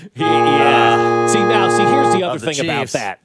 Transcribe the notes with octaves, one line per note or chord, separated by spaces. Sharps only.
A#2 G#4 G#5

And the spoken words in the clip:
Yeah. Uh, see now, see here's the other the thing about that.